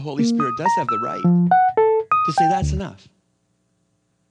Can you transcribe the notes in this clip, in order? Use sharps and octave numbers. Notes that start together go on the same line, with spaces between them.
A#3
D#6
A#5
E6
F3
F#5
A4
D#6
G5
D2